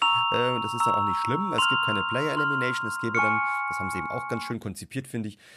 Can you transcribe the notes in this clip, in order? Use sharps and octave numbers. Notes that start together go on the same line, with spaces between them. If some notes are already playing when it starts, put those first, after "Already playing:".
A#5 C#6 E6 F7
A#5 C#6 E6
C6 F6 F7
C6 F6
G#5 C#6 F6 C#7